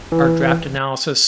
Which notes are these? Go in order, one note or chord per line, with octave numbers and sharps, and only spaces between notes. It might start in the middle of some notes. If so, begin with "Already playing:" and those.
E3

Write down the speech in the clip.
our draft analysis.